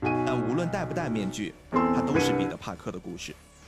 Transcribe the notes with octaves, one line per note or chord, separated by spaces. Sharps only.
B1 F#4 G#5 D#7
E2 E3 C4 A4 C6 E6
C2 D4 B4 G#6 C#7 D#7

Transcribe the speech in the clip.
但无论戴不戴面具，他都是彼得·帕克的故事。